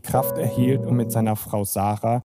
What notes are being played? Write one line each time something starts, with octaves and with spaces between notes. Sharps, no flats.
B2 G#3 B4 C#5
A#2 G3 A#3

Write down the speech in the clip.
Kraft erhielt, um mit seiner Frau Sarah,